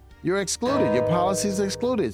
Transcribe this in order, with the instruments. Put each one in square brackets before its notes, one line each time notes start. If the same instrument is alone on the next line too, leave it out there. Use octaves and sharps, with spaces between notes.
[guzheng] G#2 D#3 B3 D#4 E5